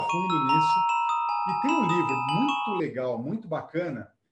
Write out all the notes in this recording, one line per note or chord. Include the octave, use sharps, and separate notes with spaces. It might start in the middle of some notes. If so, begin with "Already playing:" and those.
Already playing: A#5
C#6 D#7
E6
A#5
A#5
B5 E7
D#6
G#5
G#5
B5 E7
D#6 E7
G#5 E7
G#5 F#7
C#6 E7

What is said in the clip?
fundo nisso. E tem um livro muito legal, muito bacana,